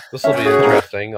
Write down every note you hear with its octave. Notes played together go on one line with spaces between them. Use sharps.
C#4 C#5 E5
F#4 G#4
A2 C3 A#3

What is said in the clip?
this will be interesting.